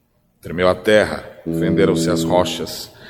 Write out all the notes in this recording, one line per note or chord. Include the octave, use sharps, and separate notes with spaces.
E2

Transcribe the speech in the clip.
Tremeu a terra, fenderam-se as rochas,